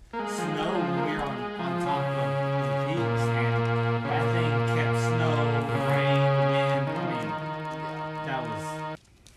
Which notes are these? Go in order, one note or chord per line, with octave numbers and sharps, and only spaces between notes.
A#3
G#3
F3
G#3
G#3
F3
A#3
G#3
G#3
F3
C#3
A#2
C#3
A#2
A#2
C#3
D#3
F3
D#3
D#3